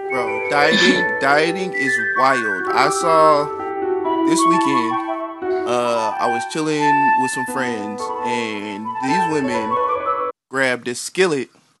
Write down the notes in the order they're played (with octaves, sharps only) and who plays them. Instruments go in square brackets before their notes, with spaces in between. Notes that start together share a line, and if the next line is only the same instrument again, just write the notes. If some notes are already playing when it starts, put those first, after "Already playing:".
Already playing: [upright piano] G4
[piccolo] C#7
[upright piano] B4
[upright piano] A4 [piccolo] D7
[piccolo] C#7
[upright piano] C#5
[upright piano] B4 [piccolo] A6
[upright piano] A4
G4
[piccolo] B6
A6
G6
C#6
F#6
G6
F#6
[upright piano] F#4
[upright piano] G4 [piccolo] E6
[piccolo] D6
E6
[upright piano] G4
A4
G4
F#4
[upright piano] E4 [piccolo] B5
[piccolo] C#6
A5
B5
C#6
G5
E5
[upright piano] F#4 [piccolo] F#5
[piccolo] B5
A5
G5
A5
[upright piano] B3
[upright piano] A4 [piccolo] C#6
[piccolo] B5
A5
B5
A5
G5
[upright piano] A4 [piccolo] A5
[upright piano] A4
C#5
[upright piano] B4 [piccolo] B5
[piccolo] C#6
[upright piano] B4
[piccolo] C#6
D6
[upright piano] C#5
B4
[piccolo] E6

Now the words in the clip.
Bro, dieting dieting is wild. I saw this weekend uh I was chilling with some friends and these women grabbed a skillet